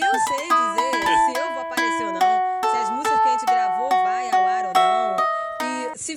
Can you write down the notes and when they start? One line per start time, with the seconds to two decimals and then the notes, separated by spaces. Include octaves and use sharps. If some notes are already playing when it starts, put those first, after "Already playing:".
0.01 G5
0.14 A5
0.27 B5
0.38 C6
0.50 E4 D#6
0.78 B5
0.93 E4
1.02 B5
1.06 A5
1.35 E4
1.77 E4
2.21 F#4
2.63 A4
3.05 A4 A5
3.47 F#4
3.91 F#4
4.32 F#4
4.75 F#4 E5
5.18 D#5
5.60 D#4